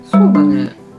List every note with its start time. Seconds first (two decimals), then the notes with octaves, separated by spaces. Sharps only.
0.13 G3
0.35 D4